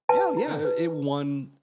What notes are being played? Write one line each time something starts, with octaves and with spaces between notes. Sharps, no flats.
B4 A5
E4
B4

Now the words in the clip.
oh yeah, Uh, it won.